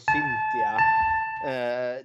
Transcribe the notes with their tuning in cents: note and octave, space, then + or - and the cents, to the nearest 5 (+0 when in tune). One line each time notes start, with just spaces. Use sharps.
A5 -25
A5 +10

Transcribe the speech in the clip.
Cynthia. Eh,